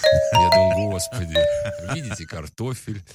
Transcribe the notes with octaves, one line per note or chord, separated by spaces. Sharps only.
C#5 D#5
A#5
E5
D5